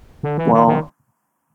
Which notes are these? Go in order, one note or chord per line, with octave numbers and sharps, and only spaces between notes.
D3
E3
D#3
D#3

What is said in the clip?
Well,